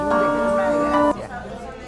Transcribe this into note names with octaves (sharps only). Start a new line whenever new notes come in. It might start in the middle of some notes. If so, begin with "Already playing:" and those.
Already playing: D4
A#3 C#6
D4
D4
D4 B5